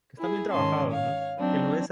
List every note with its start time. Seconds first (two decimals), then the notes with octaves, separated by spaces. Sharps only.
0.17 E4 G#4
0.50 G#2 D#3 C#4 A5 C6
0.90 C#5 F5
1.37 F#3 C4 D4 D#4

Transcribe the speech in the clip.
que están bien trabajados, ¿no? Que los ves